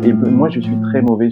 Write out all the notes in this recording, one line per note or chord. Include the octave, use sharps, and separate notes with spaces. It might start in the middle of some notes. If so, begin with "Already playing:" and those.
Already playing: A2 F4
F3
A2